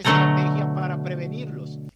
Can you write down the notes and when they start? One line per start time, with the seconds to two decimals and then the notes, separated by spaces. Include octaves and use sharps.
0.05 B2 D3 F#3 A3 F#5 A#5